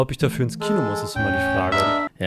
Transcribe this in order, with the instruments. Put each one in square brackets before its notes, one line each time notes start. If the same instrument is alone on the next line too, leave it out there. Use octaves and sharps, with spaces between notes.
[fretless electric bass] D#3 E3 A3
[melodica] G#3 A4 [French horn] G#4
[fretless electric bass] E2 A2 [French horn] C#4 [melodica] G5
[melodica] G#3 B3 A#4 [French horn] D4 [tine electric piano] E5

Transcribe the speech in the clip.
ob ich dafür ins Kino muss, ist immer die Frage. Ja,